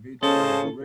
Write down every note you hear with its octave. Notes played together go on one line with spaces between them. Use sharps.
C#3 C#4 A4 C5 D#5 A5